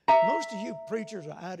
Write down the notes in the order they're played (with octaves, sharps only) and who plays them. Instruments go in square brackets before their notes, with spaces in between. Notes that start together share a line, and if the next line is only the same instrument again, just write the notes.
[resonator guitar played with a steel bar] E5 A#5